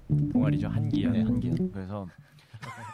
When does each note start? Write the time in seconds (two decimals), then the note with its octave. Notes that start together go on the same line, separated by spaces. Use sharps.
0.10 D2 D3
0.22 E1 D4
0.35 B3
0.42 D2 D3 D4
0.60 A1
0.75 A2
0.92 A1 D4
1.04 A2 B3
1.17 A3
1.26 B1 B3
1.43 B2
1.52 E3
1.59 F#3